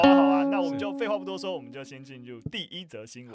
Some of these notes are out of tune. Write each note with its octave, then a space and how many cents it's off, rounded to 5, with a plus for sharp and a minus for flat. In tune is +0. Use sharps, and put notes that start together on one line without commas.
C#4 +0 A5 +40